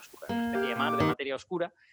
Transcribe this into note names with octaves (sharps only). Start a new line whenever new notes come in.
A#3
G4 F5
A#2 D6
D#3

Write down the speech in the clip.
oscura, en una especie de mar de materia oscura,